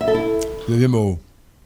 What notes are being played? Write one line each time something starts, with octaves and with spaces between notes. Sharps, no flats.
E5
A4
E4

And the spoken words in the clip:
Xavier Moreau.